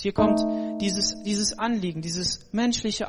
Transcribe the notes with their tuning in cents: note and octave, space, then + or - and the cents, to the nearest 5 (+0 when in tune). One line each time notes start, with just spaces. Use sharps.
A3 +0 D#4 +0